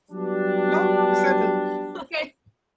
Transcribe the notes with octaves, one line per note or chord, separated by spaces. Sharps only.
F#3 G3 B3 D4